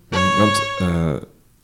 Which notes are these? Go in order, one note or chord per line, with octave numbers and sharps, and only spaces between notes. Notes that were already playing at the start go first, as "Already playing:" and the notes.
C#5